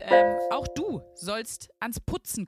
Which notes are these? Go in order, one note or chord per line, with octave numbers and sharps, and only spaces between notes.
F4 C5 D5 F5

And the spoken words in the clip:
ähm, auch du sollst ans Putzen